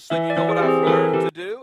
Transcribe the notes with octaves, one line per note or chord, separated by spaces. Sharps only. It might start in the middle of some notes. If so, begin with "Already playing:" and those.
E3 E5
D5
E3
G#4
C4 G4
G#4
A#4
E3 A4
E3 G4